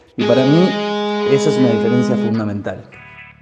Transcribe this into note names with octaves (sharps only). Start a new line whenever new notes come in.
G#3 G#4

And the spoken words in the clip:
Y para mí esa es una diferencia fundamental.